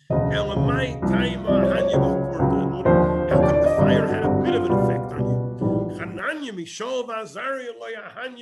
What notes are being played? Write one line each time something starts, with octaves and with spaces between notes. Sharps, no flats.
E1 D2 C#3 D#5
E1 D2 C#3
C2 C3 F3
C2 C3 F3 D5
C#5
C#5
C#2 C#3 F#3 C#5
C#2 C#3 F#3
F1 D#2 D3 F3 C5
F1 D#2 D3 F3 C#5
D5
D5
D#5
G#1 G2 D3 G3 D#5
A4
F#4
G#1 G2 D3 G3 F#4
F4
C#2 B2 G3 F#4
C#2 B2 G3
A#1 G#2 E3 G3